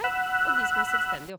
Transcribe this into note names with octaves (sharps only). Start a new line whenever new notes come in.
F#5 B5 E6 F#6